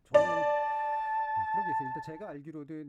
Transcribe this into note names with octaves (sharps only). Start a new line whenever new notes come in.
D5 A5